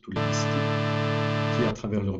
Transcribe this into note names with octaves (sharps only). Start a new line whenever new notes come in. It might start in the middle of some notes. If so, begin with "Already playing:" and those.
A2 D3